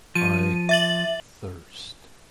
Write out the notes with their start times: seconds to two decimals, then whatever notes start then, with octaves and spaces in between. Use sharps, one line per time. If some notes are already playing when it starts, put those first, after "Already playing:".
0.15 F3 D#7
0.69 E5 A6 F#7